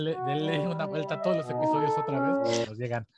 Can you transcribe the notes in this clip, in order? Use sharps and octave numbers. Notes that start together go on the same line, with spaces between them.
F#4
G3
G3
E5
D#5
B2
D#4
A4
C#4
A#2